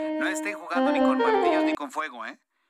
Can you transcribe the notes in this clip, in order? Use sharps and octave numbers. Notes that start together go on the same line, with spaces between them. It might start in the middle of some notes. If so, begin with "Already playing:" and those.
Already playing: D#4
C4
D4
C4
A#4
A4
G4
F4
D#4